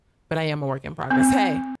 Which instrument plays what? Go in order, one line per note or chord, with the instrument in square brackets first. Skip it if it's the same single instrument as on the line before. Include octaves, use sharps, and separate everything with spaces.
[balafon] C4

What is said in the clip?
but I am a work in progress. Hey,